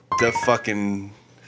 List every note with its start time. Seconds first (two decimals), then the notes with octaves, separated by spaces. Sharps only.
0.12 C6
0.19 B6
0.27 C#7
0.35 A#5
0.43 G#6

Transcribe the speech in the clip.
the fucking.